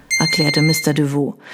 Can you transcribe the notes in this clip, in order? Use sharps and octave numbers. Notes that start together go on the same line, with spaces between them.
C7